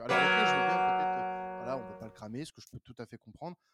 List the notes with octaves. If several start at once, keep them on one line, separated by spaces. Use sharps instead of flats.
F#3 A#3 B4